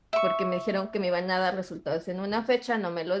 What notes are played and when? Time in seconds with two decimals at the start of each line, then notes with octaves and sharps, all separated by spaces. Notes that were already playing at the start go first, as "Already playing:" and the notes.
0.13 E5 C#6